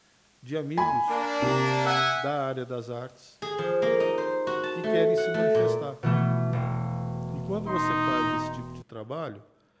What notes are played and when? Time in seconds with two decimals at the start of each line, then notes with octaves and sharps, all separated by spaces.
0.77 G#5 B5
1.09 A#3 D4
1.42 C3
1.86 E5 F#5 G#5
3.42 G#4
3.58 F3
3.82 A#3
4.00 D#4
4.18 C5
4.47 F#4
4.63 A5
4.84 A3
5.18 F#5
5.34 A3
5.55 A#2
6.03 B2 E3 A3
6.53 E1
7.66 D#4 C6